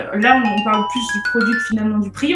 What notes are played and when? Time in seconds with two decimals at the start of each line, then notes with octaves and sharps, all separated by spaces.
0.22 A#6
0.45 G#5
0.58 F7
0.74 B5
0.97 G7
1.09 G#6
1.25 F#6
1.41 F6
1.52 A6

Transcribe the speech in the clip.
Là, on parle plus du produit que finalement du prix.